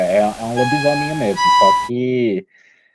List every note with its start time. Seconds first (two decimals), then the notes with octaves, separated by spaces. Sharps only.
0.57 G#5
1.36 B5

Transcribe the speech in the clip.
É, é um lobisomem mesmo, só que